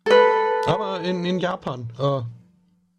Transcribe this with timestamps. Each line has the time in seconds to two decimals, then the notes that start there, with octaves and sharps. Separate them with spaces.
0.06 A4 B4